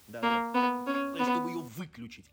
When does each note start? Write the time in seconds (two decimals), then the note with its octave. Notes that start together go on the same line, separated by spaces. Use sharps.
0.23 A#3
0.55 B3
0.87 C#4
1.19 B3